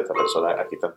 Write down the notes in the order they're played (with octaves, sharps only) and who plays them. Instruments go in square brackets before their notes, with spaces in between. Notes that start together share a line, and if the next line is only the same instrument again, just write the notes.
[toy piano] F4 G4 A4 A#4 C6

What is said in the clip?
esta persona, aquí están